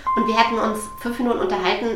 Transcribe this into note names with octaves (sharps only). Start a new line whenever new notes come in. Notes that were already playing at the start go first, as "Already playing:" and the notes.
C6
F#4